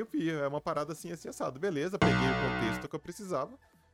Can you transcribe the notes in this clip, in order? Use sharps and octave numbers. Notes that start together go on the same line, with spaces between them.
B1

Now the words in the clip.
Eu vi, é uma parada assim, assim, assado. Beleza, peguei o contexto que eu precisava,